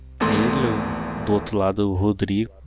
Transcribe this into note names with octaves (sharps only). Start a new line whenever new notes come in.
G#1 E2 A3 C6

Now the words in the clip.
Ele, o, do outro lado o Rodrigo.